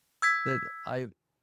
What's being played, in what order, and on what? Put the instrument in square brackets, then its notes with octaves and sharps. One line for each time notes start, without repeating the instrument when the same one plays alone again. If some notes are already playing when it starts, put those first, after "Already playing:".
[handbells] E6 G#6 B6